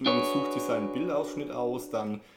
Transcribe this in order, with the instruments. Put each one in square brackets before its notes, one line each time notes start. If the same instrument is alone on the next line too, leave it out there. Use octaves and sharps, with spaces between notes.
[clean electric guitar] D4 F#4 G#4 B4 C#5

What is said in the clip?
Man sucht sich seinen Bildausschnitt aus, dann